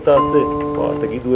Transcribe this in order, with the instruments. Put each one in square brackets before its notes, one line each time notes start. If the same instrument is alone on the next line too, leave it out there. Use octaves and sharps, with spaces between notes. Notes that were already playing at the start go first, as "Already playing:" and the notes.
[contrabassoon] D3 [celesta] C6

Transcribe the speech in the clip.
תעשה. וואו, תגידו